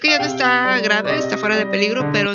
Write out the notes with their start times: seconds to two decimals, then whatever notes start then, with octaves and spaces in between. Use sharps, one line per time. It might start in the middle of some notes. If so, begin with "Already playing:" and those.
0.08 F5
0.19 C3 G5
0.65 G3
1.05 D5
1.09 C3 D#5
1.54 G3
2.00 D3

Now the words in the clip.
que ya no está grave, está fuera de peligro, pero